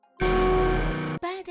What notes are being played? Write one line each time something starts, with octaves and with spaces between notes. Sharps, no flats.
E1 D#3 F#3 B3 F#4